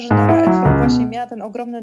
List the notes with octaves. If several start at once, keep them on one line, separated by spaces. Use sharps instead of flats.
G#2
E4
F#3
C#2
B2